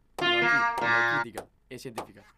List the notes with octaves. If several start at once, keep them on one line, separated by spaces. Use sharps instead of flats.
F4
A#3
A#2